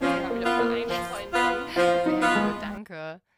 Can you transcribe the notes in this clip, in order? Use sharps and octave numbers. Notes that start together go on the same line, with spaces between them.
F3 C#4
A#3
B3 F4
A#3
F3
B3 F4
F3 F4
D#4
B3 F4
G#3